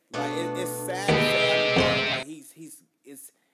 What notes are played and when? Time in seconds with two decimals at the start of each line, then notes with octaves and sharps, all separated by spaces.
0.14 B2 A3 D4
1.09 D#2 C3 G#3 B3 G4 A4
1.77 F2 C5 C6